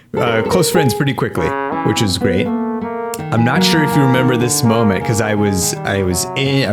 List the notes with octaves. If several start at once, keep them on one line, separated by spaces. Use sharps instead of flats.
A4
C3 A#4
A4
A#4
G#4
C#3
E3 C#4
C4
B3
A3 A#3
A3 A#3
D#3
E3
F#3 A#3
F3
E3
D#3
D3
C#3 A#3
C#3 A#3
C#3 G#3
D#3
G3
C#3
C3 F#3
C#3